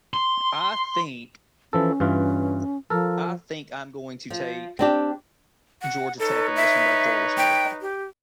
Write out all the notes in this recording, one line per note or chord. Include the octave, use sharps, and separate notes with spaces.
C6
E3 F3 C#4 A4
G2 E3 F4
F3 A4 A#4
F3
C4 D4 G4
F#5
D#4 A4 B4 C#5
E5
G5
G4